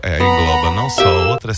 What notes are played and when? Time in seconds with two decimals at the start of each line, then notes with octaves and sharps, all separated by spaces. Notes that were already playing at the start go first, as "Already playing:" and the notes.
0.20 B3 F#5 A#5 B5
0.98 A#3 G4 E5 E6